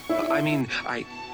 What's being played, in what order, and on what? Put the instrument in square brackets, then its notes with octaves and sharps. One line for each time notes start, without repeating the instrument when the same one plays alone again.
[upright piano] E4